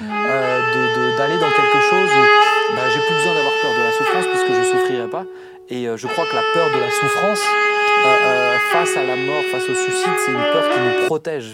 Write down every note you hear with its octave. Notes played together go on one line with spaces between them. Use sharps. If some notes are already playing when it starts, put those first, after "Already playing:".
G#4
A4
G#4
G#4
A4
A4
F#4
A4
G#4
G#4
F#4
G#4
D4
F#4